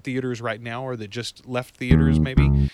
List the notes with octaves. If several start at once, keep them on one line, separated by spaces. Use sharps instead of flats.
D#2
C#2